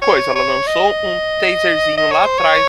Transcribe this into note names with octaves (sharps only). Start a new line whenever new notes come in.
C#5
C#5
D#5
D#5
C#5
C5
C#5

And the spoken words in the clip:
coisa. Ela lançou um taserzinho lá atrás,